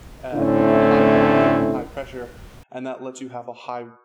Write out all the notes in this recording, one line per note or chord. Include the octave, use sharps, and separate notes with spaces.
A2 D3 A3 C4 C#4 E4